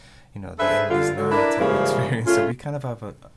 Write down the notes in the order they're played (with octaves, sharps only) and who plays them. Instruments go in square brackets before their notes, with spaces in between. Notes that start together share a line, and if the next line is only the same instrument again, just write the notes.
[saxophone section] D4 G#4 A4 B4 C5 E5
G2 D3 F4
D3 F#3 G#3
D4 E4 A#4 B4 D5
G#2 C#3 E3 F3 G3 A#3
C#3 A3 C#4 F4